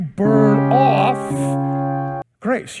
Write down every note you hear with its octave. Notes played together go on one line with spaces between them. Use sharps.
C#3 G#3 C#4 G4
C#3 C#4 F4 G#4 C#5 G5